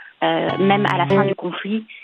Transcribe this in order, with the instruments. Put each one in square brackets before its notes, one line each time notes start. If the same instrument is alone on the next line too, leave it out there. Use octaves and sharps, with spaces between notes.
[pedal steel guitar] C#3 F#5 C#6
[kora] G3